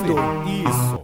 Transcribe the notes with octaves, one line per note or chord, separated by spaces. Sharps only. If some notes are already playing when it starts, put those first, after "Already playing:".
Already playing: G3
D#3
B2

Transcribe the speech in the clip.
filho. Isso.